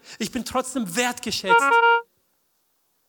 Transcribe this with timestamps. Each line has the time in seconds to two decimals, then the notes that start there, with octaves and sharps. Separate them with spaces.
1.50 A#4
1.60 C#4
1.71 A#4
1.81 A#4